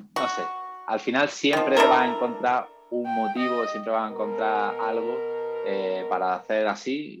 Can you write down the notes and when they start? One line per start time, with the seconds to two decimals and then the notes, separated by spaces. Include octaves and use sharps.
0.16 F#4
1.53 D#3 F3
1.77 D4 E4 A4 A#4
3.06 G5
3.39 D#5
4.10 B2 A#4